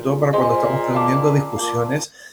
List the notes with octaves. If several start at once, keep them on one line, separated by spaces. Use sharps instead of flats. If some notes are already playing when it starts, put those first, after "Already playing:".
Already playing: A#2
A#2 G#4 C5 D#5 G#5 C6
F5 A5 D6
A#2 F5 A5 D6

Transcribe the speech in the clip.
todo para cuando estamos teniendo discusiones